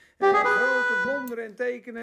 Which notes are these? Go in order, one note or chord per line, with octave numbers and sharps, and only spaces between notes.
G4
G#4
B4